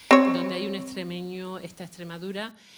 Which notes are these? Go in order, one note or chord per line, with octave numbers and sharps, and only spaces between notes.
C4 C#5